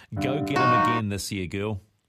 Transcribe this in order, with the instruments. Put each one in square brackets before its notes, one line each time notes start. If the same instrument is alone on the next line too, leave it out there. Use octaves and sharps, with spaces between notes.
[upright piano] G2 D3
[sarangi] D#4 [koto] F#4 [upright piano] F5 C6 F6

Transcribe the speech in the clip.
go get them again this year, girl.